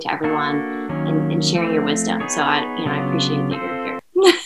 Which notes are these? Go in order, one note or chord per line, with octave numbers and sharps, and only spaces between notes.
A#3 D4 F#4 A4
D#3 F#3 A#3 C#4
F3 A3 C4
B3 D#4 G#4 C#5
C#3 F#3 B3 D4 F4
C4 F4 A4 C5